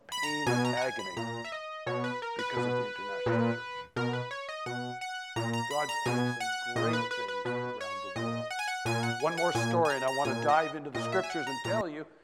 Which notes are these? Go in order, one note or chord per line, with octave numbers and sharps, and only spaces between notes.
B5
A#5
B2 G#5
A#5
F#5
G#5
B5
A#2 A#5
E5
D#5
B2 C#5
B4
A#4
B4
B2
A#2
B2 A#4
B4
C#5
D#5
B2 F#5
F#5
A#2 A#5
A#5
B5
A#5
B2 G#5
F#5
A#2 D#5
B4
B4
B4
B2 B4
C#5
A#2 D#5
F#5
G#5
F#5
A#2 G#5
F#5
G#5
F#5
A#2 G#5
G#5
A#5
A#5
A#2 G#5
D#5
A#2 D#5
E5
G#5
F#5
A#5
A#2 A#5